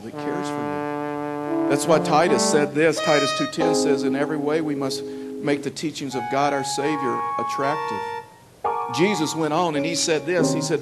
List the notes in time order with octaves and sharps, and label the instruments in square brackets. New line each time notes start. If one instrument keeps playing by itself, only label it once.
[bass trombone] D3
[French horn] E4
F3
[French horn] G3 [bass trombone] A3
[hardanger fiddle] D#5
[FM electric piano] C4 D#4 G#4
[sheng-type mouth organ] F#5 [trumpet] G#5
[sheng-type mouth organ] A#4 [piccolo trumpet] C#6
[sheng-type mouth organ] A#4 A5
[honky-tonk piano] A#4 F#5 G#5 A5 C#6 D6
C#4 D7
C3 D#3 C4 C#4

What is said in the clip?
that cares for you. That's why Titus said this. Titus 2:10 says in every way we must make the teachings of God our savior attractive. Jesus went on and he said this. He said